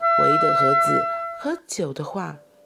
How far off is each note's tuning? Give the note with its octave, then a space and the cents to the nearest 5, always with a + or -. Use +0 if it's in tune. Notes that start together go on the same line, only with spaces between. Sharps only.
E5 +35